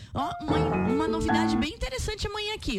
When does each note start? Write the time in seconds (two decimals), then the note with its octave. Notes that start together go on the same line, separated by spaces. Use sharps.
0.20 F5
0.48 E1 D#2 A4
0.71 F#1 F#2 D#7
0.87 A4
1.07 A3
1.29 A2 F#5 A5 G#6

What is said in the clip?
Ó, uma, uma novidade bem interessante amanhã aqui.